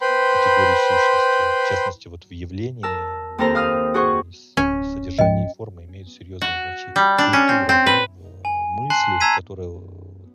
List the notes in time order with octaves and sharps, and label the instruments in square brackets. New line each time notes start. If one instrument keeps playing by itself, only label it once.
[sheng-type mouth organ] B4 C5 G5 B5 C6
[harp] A#4 A5 E6
D#2 C4 A4 A#4 C5 A#5
F5 D#6 F6
F#4 G#4 C5 F#5 C#6
[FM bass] D1 [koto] C#4
[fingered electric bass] C#2 G#2 F3 [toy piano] D#5 G5
[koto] F#4
G3
D4
C#4
C4
C4
B4
[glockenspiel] G#5
G#5 A5 C6 F#6 C7 F#7
A5 A#5 E6 G#6 B6 D#7